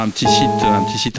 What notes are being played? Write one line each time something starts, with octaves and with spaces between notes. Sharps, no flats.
A2 G#3 G#5
A5